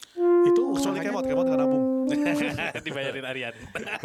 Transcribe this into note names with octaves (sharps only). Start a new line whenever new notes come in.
F4
C#4
C4
D4